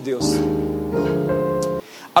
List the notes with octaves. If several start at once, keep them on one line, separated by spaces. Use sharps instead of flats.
D#2 D#3 G#3 D4
D2 D3 F3 G#3 A#4
C5